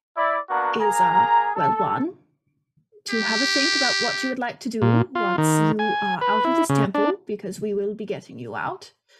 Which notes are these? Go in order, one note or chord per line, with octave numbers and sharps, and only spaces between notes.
E4 D5
A#3 B3 D4 F#4 A#5
A#3 G#4 A#5
A4
G4
A#2
F4
D#3
G#5
B4
E4
C#3
D4